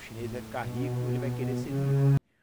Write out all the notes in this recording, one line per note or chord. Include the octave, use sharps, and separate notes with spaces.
A2
B2
C#3